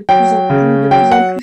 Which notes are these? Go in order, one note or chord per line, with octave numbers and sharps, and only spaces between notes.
F#3 G5
C#3
F#3 G5
F#5